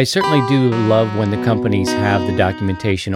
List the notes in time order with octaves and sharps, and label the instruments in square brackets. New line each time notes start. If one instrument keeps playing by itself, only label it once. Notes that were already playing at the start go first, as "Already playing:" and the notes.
[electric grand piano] G4 B5
F#3
[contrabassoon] B2
[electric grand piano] D#4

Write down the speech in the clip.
I, certainly do love when the companies have the documentation